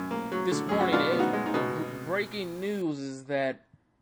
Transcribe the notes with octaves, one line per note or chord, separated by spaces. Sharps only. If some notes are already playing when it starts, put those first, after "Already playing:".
Already playing: F#2
A#3
F#3
D3
F#2 G#4
F#4
B2 D4 F4
B3
D#4 F#4
G#3
D#4
B2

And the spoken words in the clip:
this morning it was the br- breaking news is that